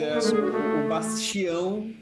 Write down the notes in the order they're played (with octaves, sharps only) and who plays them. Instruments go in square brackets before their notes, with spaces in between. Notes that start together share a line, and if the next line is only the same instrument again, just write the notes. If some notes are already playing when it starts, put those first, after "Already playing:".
[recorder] A#3
G#3
G#4
F#4
A3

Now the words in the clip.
é o, o bastião